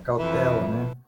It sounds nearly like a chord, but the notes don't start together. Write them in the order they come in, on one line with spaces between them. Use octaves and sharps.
E3 F2 F3